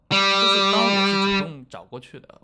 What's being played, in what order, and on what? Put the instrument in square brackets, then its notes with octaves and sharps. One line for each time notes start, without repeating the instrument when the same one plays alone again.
[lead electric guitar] G3